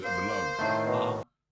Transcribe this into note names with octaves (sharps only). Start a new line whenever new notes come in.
A#3 C5
A2 D#3 A3
B2